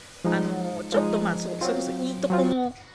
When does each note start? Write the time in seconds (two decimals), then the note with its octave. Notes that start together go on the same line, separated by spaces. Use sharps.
0.24 F3 G#3 D#4
0.92 F3 G#3 D#4
1.61 F#3 C4 F4
2.30 F#3 C4 F4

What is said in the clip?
あのちょっとまあそそれこそいいとこの